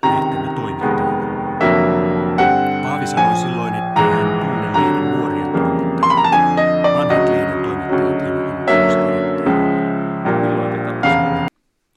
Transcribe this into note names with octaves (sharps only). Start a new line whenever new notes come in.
C#2 C3 D#3 A#5
F1 D#2 D#3 G#3 B3
F1 F2 D3 F#3 A#3 E5
G2 D3 G3 C4 F#5
A#1 A2 F3 G#5
A#1 G#2 E3 G#3 A#5
G#1 G2 D3 F#3 A#5
F2 C#3 E3 G3 A#3
C6
B5
A#5
A5
F2 D3 F3 G#5
D#5
D5
D2 C#3 F#3 D#5
D2 C#3 F#3
F#2 D3 F#3 A#3 C#4 E5
C#2 C#3 F3 G#3
A#1 A#2 G3 A#3 D4
F1 E2 C#3 F5